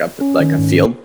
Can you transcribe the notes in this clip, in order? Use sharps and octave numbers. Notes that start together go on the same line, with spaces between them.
C#4
D#3
G#2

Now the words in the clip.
a like a field